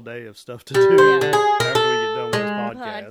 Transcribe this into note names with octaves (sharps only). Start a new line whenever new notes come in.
G3
C5
D3
G#4
A#4
A4
G#3